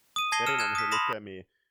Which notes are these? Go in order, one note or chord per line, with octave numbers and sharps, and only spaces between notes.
D#6 D#7
A5 G#6 A#6 C7 D#7 G7
E6 F6 C#7 D#7 E7
F#6 G#6 E7
D#6 B6
B5 C6 D#6 A#6 E7